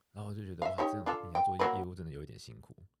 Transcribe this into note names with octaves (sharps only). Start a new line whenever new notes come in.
E5 F5
D#4 G4 C#5
D4 F4 A4
G5
F#3 A#3 B4